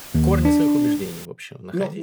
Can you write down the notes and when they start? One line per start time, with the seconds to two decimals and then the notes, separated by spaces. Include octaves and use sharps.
0.15 D#2
0.45 D4